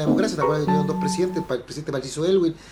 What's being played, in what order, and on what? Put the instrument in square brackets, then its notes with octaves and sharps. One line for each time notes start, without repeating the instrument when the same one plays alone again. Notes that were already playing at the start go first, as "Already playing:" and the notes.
[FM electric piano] A3 A#3 C4 D#4
G#4 B4 A#5 C#6
F#3 A5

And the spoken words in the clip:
democracia, ¿te acuerdas que tuvieron dos presidentes, el presidente Patricio Elwin